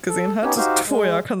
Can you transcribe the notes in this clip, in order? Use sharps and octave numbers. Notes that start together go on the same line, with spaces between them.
A4
B3 C#4 D#4 G4 C#5
D#4 F#4 G4 C5 F5
G#3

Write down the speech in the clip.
gesehen hat. Toja kann